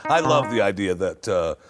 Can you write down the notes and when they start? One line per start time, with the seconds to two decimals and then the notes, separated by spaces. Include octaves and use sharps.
0.05 D#4
0.25 C3
0.43 D#4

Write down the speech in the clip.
I love the idea that uh,